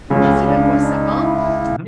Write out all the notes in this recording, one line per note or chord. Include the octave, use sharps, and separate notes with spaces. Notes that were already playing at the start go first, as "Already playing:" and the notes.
C#2 C#3 C#4
D4
D#4
E4